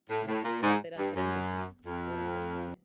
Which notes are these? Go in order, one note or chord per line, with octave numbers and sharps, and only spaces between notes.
A2
A2
A#2
G#2
G2
F#2
F2